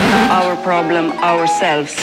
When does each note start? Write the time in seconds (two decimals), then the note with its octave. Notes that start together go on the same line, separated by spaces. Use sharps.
0.12 A#3 E4 G#4 G5
0.75 A#3 D#4 G4
1.09 C#6
1.18 B5
1.28 A#5
1.37 B3 E4 G#4 G#5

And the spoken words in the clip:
Our problem ourselves.